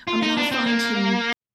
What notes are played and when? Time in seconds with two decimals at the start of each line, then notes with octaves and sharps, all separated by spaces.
0.08 F4
0.23 D#4
0.37 D4
0.52 C4
0.66 A#3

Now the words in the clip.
I mean, I find him